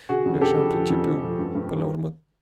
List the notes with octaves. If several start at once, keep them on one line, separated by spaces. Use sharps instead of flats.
D3 F#4 G#4
F2
D3 G4 A4
F2
F3
F2
F2
F3
G2
G2
E3